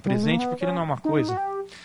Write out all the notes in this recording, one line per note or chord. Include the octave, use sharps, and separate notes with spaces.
G3
G#3
A3
A#3
B3
C#4
D#4
F#4
G4